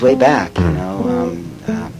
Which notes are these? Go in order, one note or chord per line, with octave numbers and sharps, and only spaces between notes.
C4
A#3
B3
A3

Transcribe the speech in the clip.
way back, you Mm. know. Um, uh,